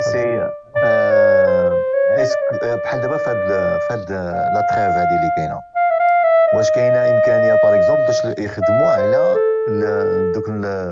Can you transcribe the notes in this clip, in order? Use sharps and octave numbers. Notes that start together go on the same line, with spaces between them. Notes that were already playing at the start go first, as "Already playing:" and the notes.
Already playing: D5
D5
C#5
C5
C5
C#5
D#5
D5
C#5
D5
F5
F5
E5
F5
E5
D#5
E5
C5
A4